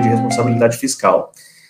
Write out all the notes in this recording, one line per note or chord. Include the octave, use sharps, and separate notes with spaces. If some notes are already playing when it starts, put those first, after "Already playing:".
Already playing: A#2 A3 C4 G5
F5